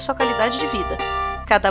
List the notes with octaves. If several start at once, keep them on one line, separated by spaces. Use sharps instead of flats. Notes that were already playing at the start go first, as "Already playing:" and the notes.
G4 A#4 D5 F5
G4 A#4 D5 F5
G4 A#4 D5 F5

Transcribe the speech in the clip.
sua qualidade de vida. Cada